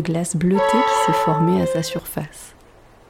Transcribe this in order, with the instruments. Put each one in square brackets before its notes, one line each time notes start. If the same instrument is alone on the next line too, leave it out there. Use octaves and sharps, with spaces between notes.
[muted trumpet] A4 [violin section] C#5 B5
[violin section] C5